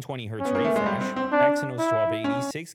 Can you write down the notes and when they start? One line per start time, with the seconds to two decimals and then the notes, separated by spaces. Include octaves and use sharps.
0.40 C#4
0.45 B3
0.55 A#3
0.65 A3
0.76 G#3
0.86 G3
1.01 C4
1.16 C4
1.32 D4
1.79 E4
2.24 C#4